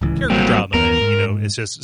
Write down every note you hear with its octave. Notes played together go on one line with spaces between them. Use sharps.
D1 C#2 E3
A1 F#3 G3 A#3 C4
D#2 E3 B3 A#4
G#2